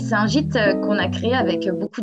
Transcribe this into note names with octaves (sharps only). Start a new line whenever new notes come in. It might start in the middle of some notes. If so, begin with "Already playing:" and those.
Already playing: B2 A3 C4
E2 D#3 G3
G3 C4 D#4 A4 D#5
G2 F#3 B3
A3 E4 B4